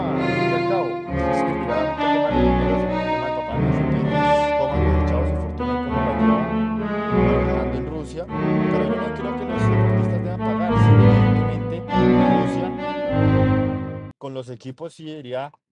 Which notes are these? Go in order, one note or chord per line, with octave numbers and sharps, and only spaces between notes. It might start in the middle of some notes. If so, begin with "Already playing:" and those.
Already playing: F2 C3 D#3 F#3
F4
D2 C#3 F3
D#4
D4
B1 B2 F#3 C#4
D4
D#4
D2 C3 D#3 F#3
D4
D#2 D3 F#3
B3
D2 C#3 F3 A3
A3
A3
G#3
C2 B2 F#3
D#2 D#3 F#3 A3
A3
A#3
B3
A#1 A2 F#3 A3
A3
A1 G2 D3 F3 A#3
B3
C2 B2 F#3 D4
C#4
D4
G#1 F#2 D#3 C4